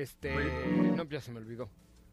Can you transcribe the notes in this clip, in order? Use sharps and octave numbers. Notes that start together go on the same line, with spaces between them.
D#2 A4 D#6 C7
E3 F#3 A#3 D4 C#5 A#5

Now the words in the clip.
Este, no, ya se me olvidó.